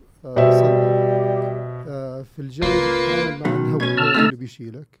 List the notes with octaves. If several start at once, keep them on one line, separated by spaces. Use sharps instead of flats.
B2 G3 C5 E5
C#2 A#3 C#4 F4 B4
F#2 B2 D#3
B2 C#4 G#6
A5 E6 F6
C3 A3 D#4